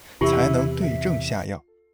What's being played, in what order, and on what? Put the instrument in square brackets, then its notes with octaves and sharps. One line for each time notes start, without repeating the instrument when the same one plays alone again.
[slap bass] E2 C3 [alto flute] E4 [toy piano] F4 G4
[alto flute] E5